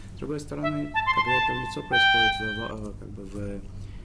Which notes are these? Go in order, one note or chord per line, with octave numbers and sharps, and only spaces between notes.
E5
A5
C6
C6
A5
G5